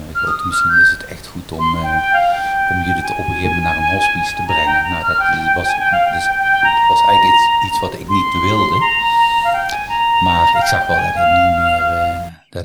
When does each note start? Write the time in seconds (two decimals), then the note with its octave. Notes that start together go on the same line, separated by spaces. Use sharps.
0.15 F6
0.26 D#6
0.39 D#6
0.51 F6
0.69 G6
1.59 C6
1.83 G5
1.95 G5
2.13 F5
2.31 G5
3.03 G#5
4.48 A#5
4.66 G5
4.84 A#5
5.02 F6
5.20 G5
5.38 G5
5.56 G5
5.68 G#5
5.80 G5
5.92 F5
6.05 G5
6.16 G5
6.29 G5
6.40 G5
6.52 G5
6.64 A#5
8.09 C6
8.81 A#5
9.44 F5
9.53 G5
9.71 G#5
9.89 A#5
10.54 F5
10.61 G5
10.79 G5
10.97 G#5
11.15 F5